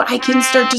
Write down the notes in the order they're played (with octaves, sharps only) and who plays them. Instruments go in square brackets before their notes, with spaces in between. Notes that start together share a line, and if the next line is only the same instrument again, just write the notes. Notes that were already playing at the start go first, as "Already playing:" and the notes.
[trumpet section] C4